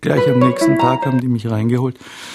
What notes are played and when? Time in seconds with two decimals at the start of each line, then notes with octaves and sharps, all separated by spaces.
0.17 B4
0.41 C#5
0.61 E4
0.79 A#5
1.02 C5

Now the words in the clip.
Gleich am nächsten Tag haben die mich reingeholt